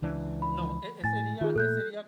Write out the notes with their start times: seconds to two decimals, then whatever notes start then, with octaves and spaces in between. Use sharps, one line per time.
0.02 C#2 E3 D4
0.42 B5
1.04 A2 G#5 A6
1.41 D#3 F4 G#4
1.56 A#2 A3 A4 F#6 G6